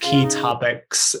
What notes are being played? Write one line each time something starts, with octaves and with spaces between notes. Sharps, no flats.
C#3 F4 F5
D#4 D#5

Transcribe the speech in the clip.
key topics